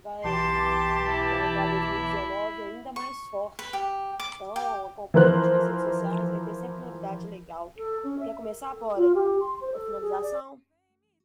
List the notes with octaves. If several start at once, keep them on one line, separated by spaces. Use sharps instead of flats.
B1 E3 G4 A5 C6 D6
E4
C#6
B4
G4
D6
G4
E3 F3 A#4 C5 F#6
A4
C#4
E5
A#4
A4
F4
G4
C6
C5
A4
G#4
D5